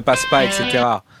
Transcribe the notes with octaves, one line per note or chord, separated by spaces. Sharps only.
C5
G3
B3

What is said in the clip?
passe pas, etc.,